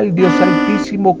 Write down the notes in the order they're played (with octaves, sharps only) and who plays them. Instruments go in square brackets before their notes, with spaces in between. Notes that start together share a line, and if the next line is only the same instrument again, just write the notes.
[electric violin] B3 D4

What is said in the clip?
el Dios Altísimo